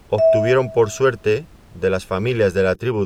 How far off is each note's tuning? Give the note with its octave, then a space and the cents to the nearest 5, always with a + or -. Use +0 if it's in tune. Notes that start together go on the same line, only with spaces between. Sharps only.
E5 -25